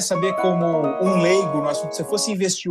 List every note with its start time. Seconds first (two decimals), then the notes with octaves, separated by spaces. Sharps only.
0.14 C#5
0.22 D#5
0.30 E5
0.38 E4 F#5
0.61 E5
0.72 A#3
0.84 D#5
1.06 G#3 C#5
1.41 E4
1.74 G#3
2.08 C#4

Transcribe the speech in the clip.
saber, como um leigo no assunto, se fosse investir